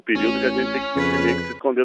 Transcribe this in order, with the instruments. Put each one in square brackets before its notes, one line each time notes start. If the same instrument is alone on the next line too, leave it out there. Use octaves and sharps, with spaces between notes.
[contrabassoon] A1 [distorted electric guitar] C#4
[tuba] F2 [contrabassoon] C#3 [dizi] B4